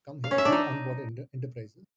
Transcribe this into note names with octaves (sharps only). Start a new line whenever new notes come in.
F5
C#4
E5
D4
D#4